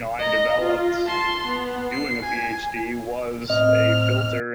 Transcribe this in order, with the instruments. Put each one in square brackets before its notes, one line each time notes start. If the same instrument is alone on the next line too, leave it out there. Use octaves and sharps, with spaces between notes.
[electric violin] D#5 A#5
F4
A5 C6
B3
C7
G#5
[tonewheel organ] A2 C4 [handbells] D#5 [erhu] F6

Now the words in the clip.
know I developed doing a PhD was a filter